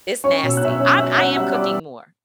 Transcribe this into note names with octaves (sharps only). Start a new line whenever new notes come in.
C#4 C#5 C#6
B2
E6
F#6
C#4 E5 E6
C#4
F#6
C#4 E5 E6
C#4 F#5 F#6
G3 E5 E6
G3 D5 D6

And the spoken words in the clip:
It's nasty. I'm I am cooking more.